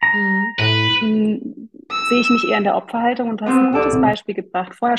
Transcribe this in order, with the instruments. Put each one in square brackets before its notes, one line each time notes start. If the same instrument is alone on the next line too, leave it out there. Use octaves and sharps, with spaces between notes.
[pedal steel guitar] A#5
[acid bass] A2 [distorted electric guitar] B4
[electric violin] E6
[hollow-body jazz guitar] B3 C4 C5
C2 A4 D5
[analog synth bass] C3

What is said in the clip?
Mhm. Hm, sehe ich mich eher in der Opferhaltung und du hast ein gutes Beispiel gebracht, vorher